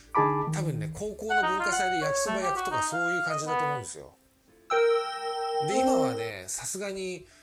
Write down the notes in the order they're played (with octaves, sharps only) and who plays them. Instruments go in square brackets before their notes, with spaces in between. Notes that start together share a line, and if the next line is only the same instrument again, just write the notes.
[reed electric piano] D3 D#4 G#4 A5 B5 D6
D#3
[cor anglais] F#5
D#4
F4
F#5
C#5
A3
G4
F#4
D#4
F5
D#5
B3
[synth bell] A#4 G5 E6
[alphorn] C4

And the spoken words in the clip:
多分ね、高校の文化祭で焼きそば焼くとかそういう感じだと思うんですよ。で、今はね、さすがに